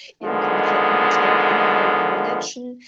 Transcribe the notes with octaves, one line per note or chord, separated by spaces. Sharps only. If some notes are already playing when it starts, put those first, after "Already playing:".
D3 D#3 F3 G#3 B3